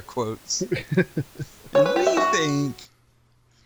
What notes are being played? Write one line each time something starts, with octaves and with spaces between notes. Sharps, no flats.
C#5
B4
G4
E5
F#4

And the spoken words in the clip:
quotes, and we think.